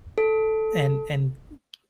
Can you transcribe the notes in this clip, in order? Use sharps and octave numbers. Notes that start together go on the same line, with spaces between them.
A4